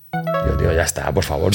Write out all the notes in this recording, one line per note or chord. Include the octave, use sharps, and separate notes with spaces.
E3 F#5
E5
C#5
C#2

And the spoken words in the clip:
Digo, tío, ya está, por favor.